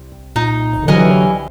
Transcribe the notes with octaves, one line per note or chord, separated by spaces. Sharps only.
A#2 D#4
D3 E3 F#3 G3 E4 D#5 G#5 F6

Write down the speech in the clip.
この